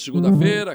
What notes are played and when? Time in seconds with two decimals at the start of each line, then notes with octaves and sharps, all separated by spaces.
0.14 F3
0.26 G3
0.34 D3
0.41 E3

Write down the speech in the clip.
segunda-feira,